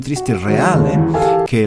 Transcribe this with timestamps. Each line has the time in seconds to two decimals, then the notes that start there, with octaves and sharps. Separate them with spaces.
0.16 F#4
0.47 D#3 F#3 G#3
0.74 D#2 C#3
0.95 E2 E3
1.14 G4 A4 F5 G#5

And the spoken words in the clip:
triste y real, ¿eh? que